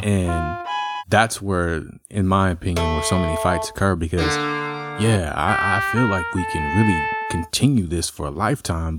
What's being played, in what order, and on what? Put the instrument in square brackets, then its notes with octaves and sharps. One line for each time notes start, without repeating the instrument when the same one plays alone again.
[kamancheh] F4
G#5 B5
[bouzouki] A3
[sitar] D3 A#3
[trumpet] G4
A#4
A4